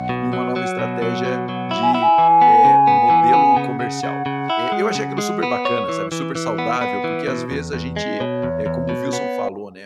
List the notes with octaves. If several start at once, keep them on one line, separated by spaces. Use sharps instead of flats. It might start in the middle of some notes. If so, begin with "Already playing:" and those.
Already playing: B1 F#5
B2
F#3
F#3
B2
F#3
B2
F#3
E4
G#5
E4 F#5
G#5
E3
B3
C#3
B3
E3
B3
C#3 F#5
C#3
C#3
C#3
E4
G#3
C#3
G#3
B3
C#5
E3
E3
E3
B3
B3
E3
B2
E2
E2
G#3
B4
B2 C#5
E2
E2
B2
B3